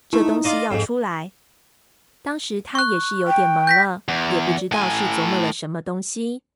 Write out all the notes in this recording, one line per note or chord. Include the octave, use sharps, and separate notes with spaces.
A3 D#4 E4
F4 D5 D#5
F2 G#2
C#6 F#6
G5
G6 A#6 B6
E2
A2 G#5